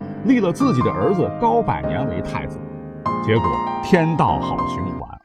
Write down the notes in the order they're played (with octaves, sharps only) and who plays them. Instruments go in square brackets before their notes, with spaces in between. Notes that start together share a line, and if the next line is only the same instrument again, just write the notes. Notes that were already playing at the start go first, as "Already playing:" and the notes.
Already playing: [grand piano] G#1 G2 D3 G3
G#1 G#2 D#3 D6
C6
F5
D#5
D#5
D#2 D3 G#3 C4 D#4 D#5
A#1 A#2 F3 G#3 C6
A#5
C6
A#5
G5
A#5
G#5
F2 C3 F3 A#3 D4 A#5
C6
C6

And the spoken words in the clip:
立了自己的儿子高百年为太子。结果天道好循环，